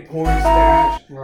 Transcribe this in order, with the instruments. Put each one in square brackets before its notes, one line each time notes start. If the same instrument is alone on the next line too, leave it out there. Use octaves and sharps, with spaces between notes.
[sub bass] G#1 [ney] F#5
[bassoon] E4 [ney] A#5